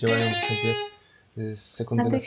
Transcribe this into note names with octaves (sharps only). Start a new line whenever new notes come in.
C#4
F4
F4
G#4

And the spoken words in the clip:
działają w zasadzie z sekundy natychmiast.